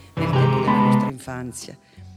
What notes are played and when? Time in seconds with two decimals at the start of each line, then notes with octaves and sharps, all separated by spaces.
0.17 C2 G2 E3
0.33 C3 G#3 G4 A#5
0.67 G#3 B3 A5 B5 C6